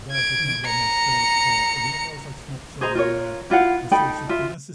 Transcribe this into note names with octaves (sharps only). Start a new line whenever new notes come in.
G#6 D7
A#5 C#7
G#4 C5 D#5 A#5
F4 A#4 C#5
E4 F4 F5 F#5
D#4 A4 G5 B5
F4 E5